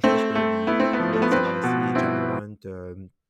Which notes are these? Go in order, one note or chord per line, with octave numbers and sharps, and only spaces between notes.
A3 C4
A3
B3 E4
C4
B3
F3
A3
B3
C4 B4
B2
C4 E4